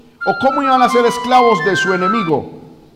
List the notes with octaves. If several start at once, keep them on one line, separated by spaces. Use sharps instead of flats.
F6
E6
E6
D6
C6
B5
C6
A6
G6
F6
E6
D6